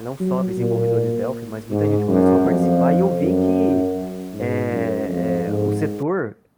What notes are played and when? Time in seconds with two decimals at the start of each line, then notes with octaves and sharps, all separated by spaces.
0.20 F#3
0.57 A#2
1.70 G#2
2.08 F#2
2.45 F2
3.20 F#2
4.33 G#2
4.70 F#2
5.08 F2
5.46 G#2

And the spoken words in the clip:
Não só desenvolvedores Delphi, mas muita gente começou a participar e eu vi que é, é, o setor